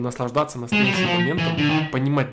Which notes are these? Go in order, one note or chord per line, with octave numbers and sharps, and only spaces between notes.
G#3
G3
F#3
F3
E3
D3
D#3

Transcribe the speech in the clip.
наслаждаться настоящим моментом, понимать